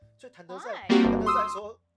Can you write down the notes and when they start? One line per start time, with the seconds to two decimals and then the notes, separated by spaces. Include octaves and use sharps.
0.89 G3 A#3 C4 D4 F#4 G4
1.04 G1
1.26 C6 D#6 E6